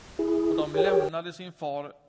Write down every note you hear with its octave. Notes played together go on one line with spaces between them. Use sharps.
E4 G#4
G4 G#4 A#4 C#5 G5